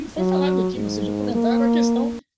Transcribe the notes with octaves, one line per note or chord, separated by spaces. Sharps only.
F#3
G#2
A#3